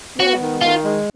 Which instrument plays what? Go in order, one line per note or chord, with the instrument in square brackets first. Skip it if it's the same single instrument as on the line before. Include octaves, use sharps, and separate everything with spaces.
[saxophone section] B3 [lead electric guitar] F#4
[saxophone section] D#3
[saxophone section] D#3 [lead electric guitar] F4
[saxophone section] G#3